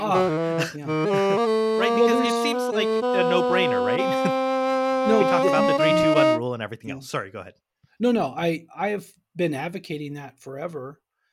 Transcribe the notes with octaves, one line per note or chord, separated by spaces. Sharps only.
F#3
D#3
E3
D#3
G#3
G3
A#3
A3
A#3
B3
G#3
A3
B3
C4
C#4
D#4
D#4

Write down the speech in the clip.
Ah, yeah. right? Well, Because it seems like a no brainer, right? no, we talked the- about the three, two, one rule and everything Yeah. else. Sorry, go ahead. No, no, I I have been advocating that forever.